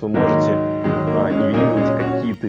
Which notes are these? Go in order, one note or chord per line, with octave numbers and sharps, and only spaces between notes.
G#2 D#3 F#3 A#3
G#2 D#3 F#3 G#3
A#3
G#3 C#4
A#2 F#3 A#3 D#4
G#3 C#4
C#4 F#4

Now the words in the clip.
Вы можете э, нивелировать какие-то